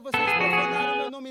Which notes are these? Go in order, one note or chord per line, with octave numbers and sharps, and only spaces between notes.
B3 A4
G#4
F3 F#4
B3 G#4
B3